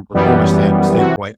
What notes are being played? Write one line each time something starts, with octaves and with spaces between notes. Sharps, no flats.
F#2 E3 G3 B3
C3 E3 F#4